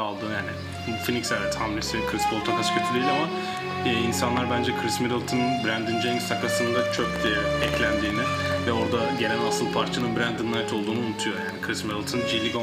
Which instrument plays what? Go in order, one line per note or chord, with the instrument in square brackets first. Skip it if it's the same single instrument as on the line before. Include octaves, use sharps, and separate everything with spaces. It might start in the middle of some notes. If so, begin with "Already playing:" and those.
[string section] F#2 C#3 F3 D5
F5
C#2 C#3 F#3 D5
B4
G#4
G#2 F3 F4
F#4
F#4
F#2 C#3 F#3
G#4
F#2 C#3 F#3
F5
G#2 F#3 F5
D5
D2 D3 F3 D5
F#2 C#3 F3 D5
B4
G#4
D2 C#3 F3
F#4
G#2 F#3 G#4
A4
F2 C#3 F#3
C#5